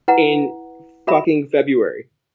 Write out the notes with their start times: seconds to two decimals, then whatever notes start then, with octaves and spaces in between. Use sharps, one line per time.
0.08 E4 B4 F#5 A#5
1.07 F#4 A#4 E5 B5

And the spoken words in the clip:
in fucking February.